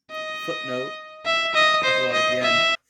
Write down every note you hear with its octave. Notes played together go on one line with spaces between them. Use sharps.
D#5
E5
D#5
C5
D#5
E5